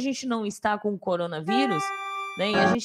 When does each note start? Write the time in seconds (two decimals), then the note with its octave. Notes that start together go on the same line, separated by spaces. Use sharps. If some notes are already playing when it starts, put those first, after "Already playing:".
1.48 G4
1.71 D6
2.53 G#1 F#3 C#5 G5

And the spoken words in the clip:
gente não está com o coronavírus, né? E a gente